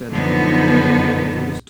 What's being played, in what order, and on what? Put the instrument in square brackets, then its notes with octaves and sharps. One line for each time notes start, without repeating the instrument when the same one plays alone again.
[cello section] F#2 D3 F3 B3 D#4